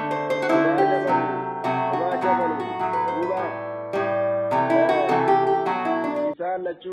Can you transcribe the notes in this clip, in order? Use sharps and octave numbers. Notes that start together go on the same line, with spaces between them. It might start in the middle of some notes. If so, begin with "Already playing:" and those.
Already playing: D3 A3
C5
C5
F#4
D3 A3 E4
G4
C3 F#3 A3
C3 F#3 A3 F#4
F#4
C4
A2 F#3 A3 B3
B3
F#4
A2 F#3 A3
B4
C5
B4
A2 G3
A2 G3
C3 E3 A3
E4
F#4
C3 E3 A3 A4
G4
G4
B2 F#3 A3 F#4
E4
D4
D4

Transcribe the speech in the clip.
هما جبل هما جبل دوبة. آه. إسان